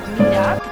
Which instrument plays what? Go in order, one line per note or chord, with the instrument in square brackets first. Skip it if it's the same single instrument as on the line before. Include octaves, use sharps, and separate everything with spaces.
[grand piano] G#2 D5